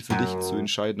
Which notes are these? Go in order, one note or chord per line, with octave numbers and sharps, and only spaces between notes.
F#2